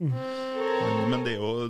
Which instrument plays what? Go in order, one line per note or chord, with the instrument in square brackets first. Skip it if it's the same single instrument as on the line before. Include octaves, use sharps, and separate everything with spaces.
[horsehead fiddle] C4
[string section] A4 A#4 C#5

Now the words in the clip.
Mm. Han, men det er, jo,